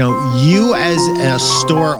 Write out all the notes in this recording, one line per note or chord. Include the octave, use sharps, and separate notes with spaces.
C4 C6
C4
C4
F4
F3 A#5
C3
A#5
C3
C#6
C6
C4
G#5